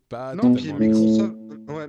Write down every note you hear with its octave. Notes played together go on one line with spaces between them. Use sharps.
B2
A2